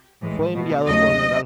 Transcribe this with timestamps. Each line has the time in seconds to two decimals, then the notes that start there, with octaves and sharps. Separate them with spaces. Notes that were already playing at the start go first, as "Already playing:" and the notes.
0.21 A2 E3 G#3
0.55 B2 A3
0.88 D#2 C#3 F#3 A3 D#5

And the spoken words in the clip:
Fue enviado por el general